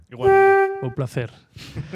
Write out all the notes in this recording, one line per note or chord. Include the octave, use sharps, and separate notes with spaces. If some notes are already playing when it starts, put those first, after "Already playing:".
G4